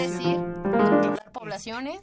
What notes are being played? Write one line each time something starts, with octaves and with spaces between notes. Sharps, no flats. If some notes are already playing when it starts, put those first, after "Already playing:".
Already playing: F3
F3
G3
A#3
G#3
D4